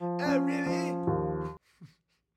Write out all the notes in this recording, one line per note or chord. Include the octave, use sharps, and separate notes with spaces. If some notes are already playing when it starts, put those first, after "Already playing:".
Already playing: F3
C#4
F3
D#2